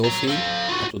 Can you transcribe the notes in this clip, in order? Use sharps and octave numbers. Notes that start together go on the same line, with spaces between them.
C#5 A#5
A4 F5
F4 F#4